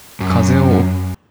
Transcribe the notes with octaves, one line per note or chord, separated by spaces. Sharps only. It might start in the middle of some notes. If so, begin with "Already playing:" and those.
F#2